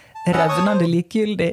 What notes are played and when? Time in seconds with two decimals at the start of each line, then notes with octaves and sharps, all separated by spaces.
0.15 A5
0.33 C#4 B4 D#5 F#5 A5 E6
0.49 C#5 A5 C#6 D#6
0.66 C5